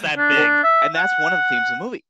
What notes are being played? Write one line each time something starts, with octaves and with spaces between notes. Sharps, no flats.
D4
E5
F#5